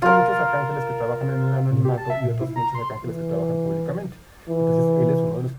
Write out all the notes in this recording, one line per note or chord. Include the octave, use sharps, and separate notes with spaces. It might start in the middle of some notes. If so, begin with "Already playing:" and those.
F4 A#4
A#2
G4
A5
E5
A#2
E4
A#5
C6
E3
E3